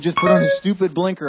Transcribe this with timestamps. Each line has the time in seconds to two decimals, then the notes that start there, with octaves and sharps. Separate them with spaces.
0.17 C#6
0.26 D#5
0.35 C#5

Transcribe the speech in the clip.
just put on his stupid blinker.